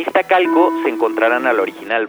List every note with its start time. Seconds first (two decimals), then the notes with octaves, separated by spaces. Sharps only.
0.45 E4